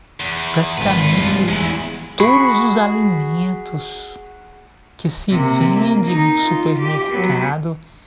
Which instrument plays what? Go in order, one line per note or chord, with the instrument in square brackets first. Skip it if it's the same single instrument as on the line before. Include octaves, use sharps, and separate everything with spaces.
[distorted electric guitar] E2
[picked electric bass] G#1 [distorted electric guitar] F4 B4
[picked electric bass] F1 G#2 G3
[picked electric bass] E2 [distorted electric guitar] G#2 E4
[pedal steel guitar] F#4 G#4 B5 C#6
[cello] C3 A#3
A#3
D#4
F4
G4
F#3 B3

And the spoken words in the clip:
praticamente todos os alimentos que se vende no supermercado